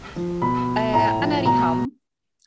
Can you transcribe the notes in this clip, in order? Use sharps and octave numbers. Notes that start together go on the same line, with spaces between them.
F3
B2 B5
A2 A#5
F3
B2 A#5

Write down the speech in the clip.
آه، أنا ريهام.